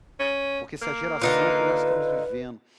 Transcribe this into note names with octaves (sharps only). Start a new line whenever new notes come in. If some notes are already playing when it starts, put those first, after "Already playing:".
C#4
A#3
D3 D#4 F4 B4